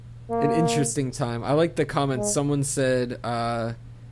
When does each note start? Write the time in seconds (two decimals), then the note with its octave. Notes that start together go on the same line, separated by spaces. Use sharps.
0.30 A#3
2.15 G#3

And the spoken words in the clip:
an interesting time. I like the comments. Someone said, uh,